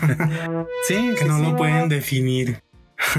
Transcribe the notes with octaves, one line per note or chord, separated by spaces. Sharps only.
E3
B4
B3